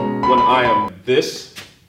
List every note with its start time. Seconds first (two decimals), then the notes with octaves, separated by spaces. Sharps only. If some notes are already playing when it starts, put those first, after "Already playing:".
Already playing: B2 G#3 C#4 A#5
0.23 B5
0.38 B5
0.65 B5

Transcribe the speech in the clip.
when I am this